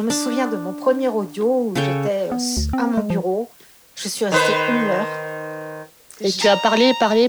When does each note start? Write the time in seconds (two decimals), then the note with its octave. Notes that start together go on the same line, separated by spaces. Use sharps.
0.10 D4
1.75 C#3 A4 C#5 G5
2.32 B3
2.57 D2
2.73 C4
2.97 G#3
3.10 F3
4.32 D#3 B4 C5
6.41 A#5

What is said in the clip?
me souviens de mon premier audio où j'étais euh, à mon bureau. Je suis restée une heure. Et tu as parlé, parlé,